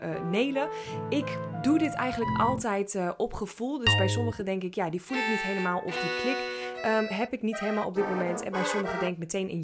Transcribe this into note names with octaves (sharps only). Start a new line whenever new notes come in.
E3 G4
A4
A2 D3 E3 A4
C5
F5
F1 A2 B5
G#2 A#5
G4 A4
B3 F#4
E5
D#5 E5 G5
B2 D3 F3 D#4 G4 A4
A2 G#3 A#3 B3
D4 G#4 B4 C5 B5 C#6
G#3 A#3 G4 A#4 E5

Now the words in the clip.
nelen. Ik doe dit eigenlijk altijd op gevoel, dus bij sommigen denk ik ja, die voel ik niet helemaal of die klik um, heb ik niet helemaal op dit moment en bij sommigen denk ik meteen een